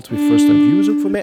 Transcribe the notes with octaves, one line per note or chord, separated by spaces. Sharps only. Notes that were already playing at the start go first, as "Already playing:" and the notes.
D4